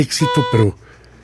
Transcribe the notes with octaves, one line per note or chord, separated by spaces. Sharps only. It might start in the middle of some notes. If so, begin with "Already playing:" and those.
B4